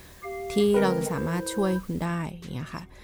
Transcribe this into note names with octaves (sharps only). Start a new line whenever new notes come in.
G4 F5
D3 G#3 C4 A#4 B4
E4 C5